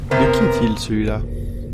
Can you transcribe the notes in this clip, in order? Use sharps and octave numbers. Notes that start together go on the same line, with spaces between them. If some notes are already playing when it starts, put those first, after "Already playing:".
C3 B3 A#4 C5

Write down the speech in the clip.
De qui est-il celui-là?